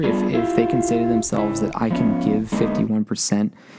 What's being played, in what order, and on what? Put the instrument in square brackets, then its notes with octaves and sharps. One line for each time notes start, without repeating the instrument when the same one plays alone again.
[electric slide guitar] G3 B3 D4 F4 G#4
E4 F4 G4
C#3 E4
F3 B3 C#4
D3 G#3 A#3 B3 D#4